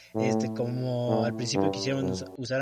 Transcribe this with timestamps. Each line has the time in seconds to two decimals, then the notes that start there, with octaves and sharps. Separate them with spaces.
0.15 A2
1.08 A2
1.55 G2
2.01 F#2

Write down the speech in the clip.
este, como al principio quisieron usar